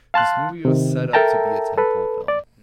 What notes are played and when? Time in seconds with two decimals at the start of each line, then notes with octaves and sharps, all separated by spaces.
0.14 F5 A5 C6 F#6
0.65 C3 D#3
1.13 A4 A#4 E5 G5 A5 A#5
1.78 A4 B4
2.28 D5